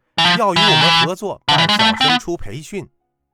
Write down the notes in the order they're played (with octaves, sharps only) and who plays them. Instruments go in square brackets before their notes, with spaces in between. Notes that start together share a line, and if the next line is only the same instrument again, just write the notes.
[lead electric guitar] E3
F3
E3
D#3
E3
D3
E3
G#3
A3
C4
B3